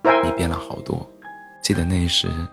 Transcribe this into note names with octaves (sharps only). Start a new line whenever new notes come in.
E4 A#4 C5 E5 G5 G#5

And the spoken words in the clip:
你变了好多。记得那时